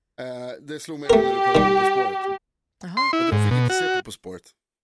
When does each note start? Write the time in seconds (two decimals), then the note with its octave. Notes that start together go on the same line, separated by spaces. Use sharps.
1.10 A3 G4 A#4
1.55 D#3 G3
2.97 C6
3.13 E4
3.32 G#2
3.51 B2
3.70 F#4